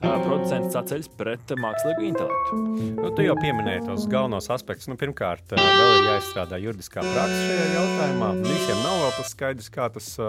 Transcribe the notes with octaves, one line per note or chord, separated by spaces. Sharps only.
F3 F#3 C4
A6
E5
E4
C5
C#6
A3
A2
A4
D#3
G#5
A#3
G#3
G4
F#3 A3 B4 F#5
C5 D5 E5